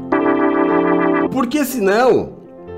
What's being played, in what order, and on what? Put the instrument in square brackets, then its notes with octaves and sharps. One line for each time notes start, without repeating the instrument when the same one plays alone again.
[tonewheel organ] D4 E4 G4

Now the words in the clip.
Porque senão,